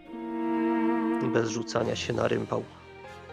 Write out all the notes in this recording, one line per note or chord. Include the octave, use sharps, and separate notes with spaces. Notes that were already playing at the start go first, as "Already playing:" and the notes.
A#3 E4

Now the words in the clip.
Bez rzucania się na rympał.